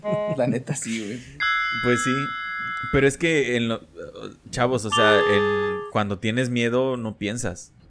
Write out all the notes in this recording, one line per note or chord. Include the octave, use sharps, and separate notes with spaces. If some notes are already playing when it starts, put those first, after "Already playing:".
G#3
E6 F#6 G#6 C7
G#4 A5 D6 F7 G7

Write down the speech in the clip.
La neta sí, güey. Pues sí. Pero es que en lo- chavos, o sea, en cuando tienes miedo no piensas.